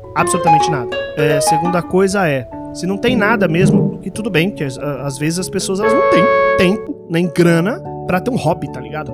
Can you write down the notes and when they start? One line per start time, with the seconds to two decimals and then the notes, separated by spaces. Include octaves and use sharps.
0.19 F4
0.33 C5
0.47 G#5
0.60 F#4
0.92 C#5
1.18 A#4
1.30 D#5
1.47 G#5
1.65 D4
3.08 C3 F#3 G#3
3.61 D3 E3 G3 G#3 A#3
5.83 A4 C#5